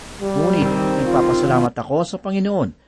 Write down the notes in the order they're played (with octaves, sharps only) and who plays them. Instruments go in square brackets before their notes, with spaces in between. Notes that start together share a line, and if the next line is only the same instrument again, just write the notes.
[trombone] G3
[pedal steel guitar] D#3 C4
[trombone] F4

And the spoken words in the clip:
Ngunit nagpapasalamat ako sa Panginoon